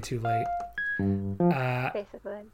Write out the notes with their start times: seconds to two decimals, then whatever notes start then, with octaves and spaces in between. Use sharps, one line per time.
0.25 F5
0.78 G#6
0.99 G2
1.40 F3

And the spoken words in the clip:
too late. Basically.